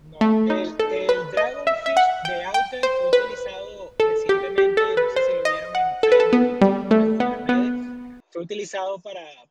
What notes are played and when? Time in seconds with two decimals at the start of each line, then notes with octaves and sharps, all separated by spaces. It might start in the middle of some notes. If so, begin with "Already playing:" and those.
0.21 A3
0.50 D#4
0.80 A4
1.09 B4
1.37 D#5
1.67 E5
1.86 E5
1.97 F#5
2.25 G5
2.54 G5
2.83 C5
3.13 B4
4.00 A4
4.29 G4
4.58 G4
4.77 A4
4.97 B4
5.16 C5
5.45 D#5
5.75 F#5
6.03 A4
6.12 B4
6.20 A4
6.33 B3
6.61 G3
6.91 A3
7.20 B3
7.49 B3